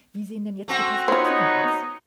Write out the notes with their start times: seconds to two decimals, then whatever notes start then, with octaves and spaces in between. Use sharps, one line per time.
0.68 A3 C4 F#4
1.08 B3 D#4 F4 C5 C#5